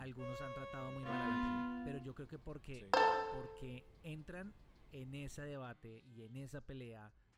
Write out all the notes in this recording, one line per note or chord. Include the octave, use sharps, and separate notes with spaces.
C#5
B3 F4
A4 C5